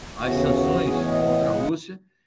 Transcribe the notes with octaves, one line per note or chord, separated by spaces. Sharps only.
D#2 C#3 E3 B3 F#4
A2 E3 B3 G#4
C#5
D#5
C#3 G#3 B3 F#5